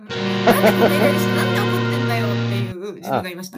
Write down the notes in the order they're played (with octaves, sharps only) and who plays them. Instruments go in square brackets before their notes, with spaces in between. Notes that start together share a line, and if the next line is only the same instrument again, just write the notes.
[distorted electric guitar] A#2 C4 [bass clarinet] G3 [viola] F#4 C5 [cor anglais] A#4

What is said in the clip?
うんなんでこんなイライラして、なんで怒ってんだよっていう自分がいました。